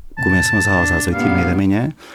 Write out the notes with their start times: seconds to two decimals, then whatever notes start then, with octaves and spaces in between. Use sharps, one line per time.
0.18 F2 A2 C3 A5
0.73 D4
1.13 G2 A#2 B3 F5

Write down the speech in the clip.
começam as aulas às 8 e meia da manhã